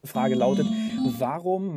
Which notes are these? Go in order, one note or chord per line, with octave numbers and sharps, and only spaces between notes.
A3
G3
A#3
A3
A#3
C4
A#3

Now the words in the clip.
Frage lautet, warum